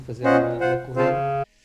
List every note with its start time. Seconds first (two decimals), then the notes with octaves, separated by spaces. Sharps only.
0.24 A#2 C#4 F4 C5 D#5 F#5
0.60 F4 C5 F#5
0.95 C#3 C4 F4 C5 F5 A5